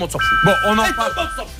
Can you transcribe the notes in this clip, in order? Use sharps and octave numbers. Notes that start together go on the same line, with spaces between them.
E6 G6 D7 F#7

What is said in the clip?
monde s'en fout. Bon, on en Et tout parle. le monde s'en fout.